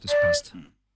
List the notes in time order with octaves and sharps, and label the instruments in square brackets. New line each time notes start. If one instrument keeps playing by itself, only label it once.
[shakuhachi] D5